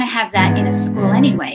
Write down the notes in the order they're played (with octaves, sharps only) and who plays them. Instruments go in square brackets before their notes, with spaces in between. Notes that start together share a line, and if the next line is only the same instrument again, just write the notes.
[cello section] G#2 E3 G#3 B3 D4
C3 D#3 G3